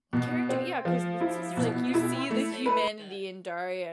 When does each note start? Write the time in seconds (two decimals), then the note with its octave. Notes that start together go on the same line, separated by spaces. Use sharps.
0.13 B2
0.49 C4
0.85 F3
1.21 E4
1.57 B2
1.94 E4
2.30 A3
2.66 B4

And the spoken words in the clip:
character yeah because it's 'Cause it's there's like a- you see the humanity in daria